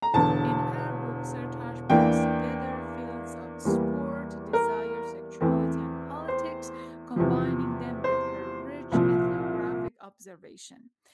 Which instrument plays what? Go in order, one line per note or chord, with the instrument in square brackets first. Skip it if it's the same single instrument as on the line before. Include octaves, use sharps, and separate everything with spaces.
[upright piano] A#5
E1 E2 D3 A5
E2 E3 A#3 D4 G5
E2 E3 G3 A#3
A#4
E2 E3 A3 C4
C5
E2 C3 F3
C5
C2 A#2 F3